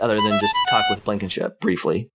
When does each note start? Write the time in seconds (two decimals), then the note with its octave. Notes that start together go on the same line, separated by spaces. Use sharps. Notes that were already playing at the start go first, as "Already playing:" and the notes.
0.18 B5
0.30 E5
0.42 A5
0.54 B5
0.66 F#5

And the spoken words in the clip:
other than just talk with Blankenship briefly.